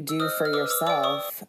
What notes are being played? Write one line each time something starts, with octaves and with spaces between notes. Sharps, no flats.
E6
C5 D#5 D#6 F6
F6
B4 D6 E6
D6 E6
D5 G5 D6 E6
C#6 D#6